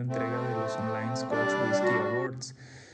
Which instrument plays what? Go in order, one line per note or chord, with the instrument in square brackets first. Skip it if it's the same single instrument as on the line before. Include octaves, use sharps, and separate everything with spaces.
[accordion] A3 C4
[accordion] G3 D4 [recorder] D5
[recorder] F#4